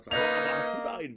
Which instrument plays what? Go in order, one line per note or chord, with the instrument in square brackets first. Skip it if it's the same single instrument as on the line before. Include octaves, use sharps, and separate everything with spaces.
[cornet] A#3 [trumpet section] C#4 D#4 [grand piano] B4 F7 [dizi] D#5